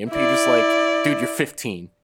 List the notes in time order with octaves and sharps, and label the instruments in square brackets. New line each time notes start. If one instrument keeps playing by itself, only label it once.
[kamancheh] E4 D5